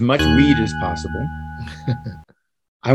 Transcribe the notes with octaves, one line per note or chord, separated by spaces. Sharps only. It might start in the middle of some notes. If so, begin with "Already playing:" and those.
D#2 G#5 F#6